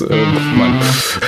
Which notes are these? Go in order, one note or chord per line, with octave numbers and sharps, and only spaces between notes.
D#3
D3
B2
C3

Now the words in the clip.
Äh, Mann,